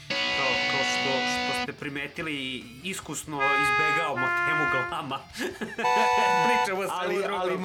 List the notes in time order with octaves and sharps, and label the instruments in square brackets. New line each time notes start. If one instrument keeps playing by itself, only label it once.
[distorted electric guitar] B3 C#5
[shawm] G#4
F4
[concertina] B4 F#5 A5